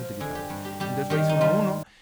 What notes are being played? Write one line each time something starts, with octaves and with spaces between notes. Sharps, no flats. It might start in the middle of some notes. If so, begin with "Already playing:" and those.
Already playing: F3
D3 G#4
G4
G2
G4
G3 G4
D#3 G4
D#4
G3 F4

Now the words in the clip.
utilizadas. Entonces vais uno a uno,